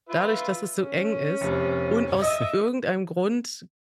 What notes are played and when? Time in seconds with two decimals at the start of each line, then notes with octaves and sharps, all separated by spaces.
0.09 F4 B4 E5
0.76 C#4
1.41 F1 C3
2.22 D#5 E5 D#6 E6